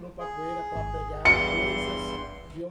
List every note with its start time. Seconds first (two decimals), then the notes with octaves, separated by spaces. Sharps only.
0.19 G#4
0.76 G#1
1.25 E2 G2 C6 C#7